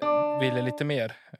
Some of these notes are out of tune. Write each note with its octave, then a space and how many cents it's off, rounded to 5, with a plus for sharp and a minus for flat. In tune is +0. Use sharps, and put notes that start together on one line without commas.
D4 +15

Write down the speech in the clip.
ville lite mer